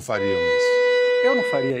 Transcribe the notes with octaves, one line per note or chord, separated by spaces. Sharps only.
B4 B5